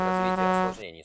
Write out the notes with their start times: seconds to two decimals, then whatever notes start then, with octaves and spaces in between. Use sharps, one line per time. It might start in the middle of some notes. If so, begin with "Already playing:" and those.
Already playing: F#3
0.37 F#3